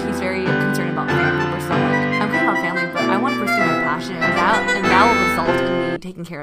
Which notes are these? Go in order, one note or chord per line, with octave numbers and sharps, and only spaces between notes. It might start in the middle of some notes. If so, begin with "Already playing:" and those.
Already playing: F2 E3 G3 B3
D3 G3 B3
F2 D3 F3 A5
F5
G5
A5
G2 D3 G3 B3
B5
C6
F3 C4 E4 B5
B5
C5
B2 A3 E4 D5
D5
F5
C3 E3 B3 F4 E5
G2 F3 C4 E5
D5
B4
B4
F2 E3 G3 B3 A4
G4
A4
C3 F3 C4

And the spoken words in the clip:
He's very concerned about family versus I'm like I'm kind of about family, but I want to pursue my passion, and that and that will result in me taking care